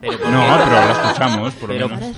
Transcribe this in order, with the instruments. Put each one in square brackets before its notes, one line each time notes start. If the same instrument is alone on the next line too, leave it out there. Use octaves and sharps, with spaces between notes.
[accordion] E3 G#4 B4 G#5 G6